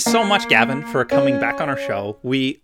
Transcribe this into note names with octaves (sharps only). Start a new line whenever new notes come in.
A#3
C#4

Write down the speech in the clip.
so much, Gavin, for coming back on our show. We